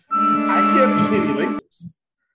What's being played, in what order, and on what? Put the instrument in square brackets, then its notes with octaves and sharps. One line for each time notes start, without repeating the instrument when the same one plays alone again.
[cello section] G#3 A3 D4 [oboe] E6